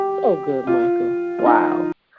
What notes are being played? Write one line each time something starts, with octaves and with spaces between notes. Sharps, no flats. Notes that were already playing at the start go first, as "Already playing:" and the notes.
Already playing: G4
F4
F4
D#4